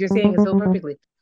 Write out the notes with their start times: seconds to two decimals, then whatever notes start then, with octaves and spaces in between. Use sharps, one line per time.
0.11 G3
0.24 G#3
0.38 G#3
0.52 G3
0.66 F#3